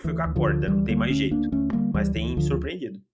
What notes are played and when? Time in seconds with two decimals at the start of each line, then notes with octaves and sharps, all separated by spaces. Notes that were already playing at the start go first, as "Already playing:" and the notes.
0.04 D2 E3
0.25 D2
0.36 D3 F3
0.47 D2
0.67 D2 E3 G3
0.88 D3 G3 A#3
1.10 D2 A3 C#4
1.31 D2 A#3 D4
1.52 D2 A3 C#4
1.73 D3 G3 A#3
1.94 D2 E3 G3
2.16 D3 E3
2.37 D2 D3 F3
2.52 F3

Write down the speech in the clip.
foi com a corda, não tem mais jeito. Mas tem surpreendido.